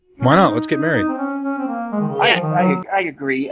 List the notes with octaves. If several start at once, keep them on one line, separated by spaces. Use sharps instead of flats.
C#4
D#4
D#4
D#4
C4
C#4
C#4
C4
A#3
G#3
D#3
C#3
F3
D#3
F#3